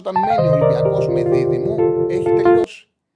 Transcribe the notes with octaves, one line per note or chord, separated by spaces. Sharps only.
A5
G5
F5
C2 C3 D#3 C5 D#5
D#5
A#4 D5
G4 A#4
F4
F4
G4
F4 A4
F4 A4
F4